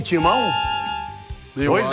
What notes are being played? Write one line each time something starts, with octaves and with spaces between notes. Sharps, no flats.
G#5 A5 F6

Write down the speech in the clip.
timão? 2